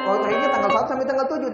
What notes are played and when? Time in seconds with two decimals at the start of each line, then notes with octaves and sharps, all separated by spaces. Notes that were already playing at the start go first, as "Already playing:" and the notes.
Already playing: C4 C5
0.31 C4 C#5
0.70 C#5